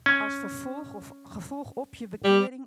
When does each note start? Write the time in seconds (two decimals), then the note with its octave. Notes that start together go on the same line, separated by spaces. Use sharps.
0.06 C#4
2.24 G3